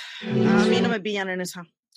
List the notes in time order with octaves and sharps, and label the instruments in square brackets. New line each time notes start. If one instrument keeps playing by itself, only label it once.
[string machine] F#3 A3 F#4 G4 A4 B4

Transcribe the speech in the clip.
a mí no me pillan en esa.